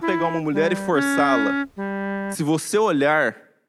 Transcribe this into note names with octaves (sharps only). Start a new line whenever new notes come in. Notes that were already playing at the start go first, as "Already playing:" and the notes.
E4
G3
C#4
G3